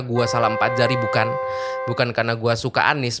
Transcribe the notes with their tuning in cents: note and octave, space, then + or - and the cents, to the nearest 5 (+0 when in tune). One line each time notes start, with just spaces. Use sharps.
G4 -5 C5 -5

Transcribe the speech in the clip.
gua salah empat jari bukan. Bukan karena gua suka Anis